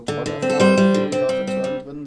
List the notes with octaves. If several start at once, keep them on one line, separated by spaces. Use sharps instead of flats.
D3
D3
C4
A4
G3 C5
G3
D3
C4
G3
C4
G3